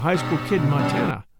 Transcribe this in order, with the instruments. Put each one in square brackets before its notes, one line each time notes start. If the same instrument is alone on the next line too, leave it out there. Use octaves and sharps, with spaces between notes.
[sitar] G2 [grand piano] B2
[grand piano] B2 D3
[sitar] F#2 [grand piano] B2 D3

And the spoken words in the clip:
high school kid in Montana,